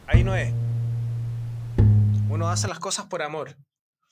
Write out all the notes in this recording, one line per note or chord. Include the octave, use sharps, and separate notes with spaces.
A#2
G#2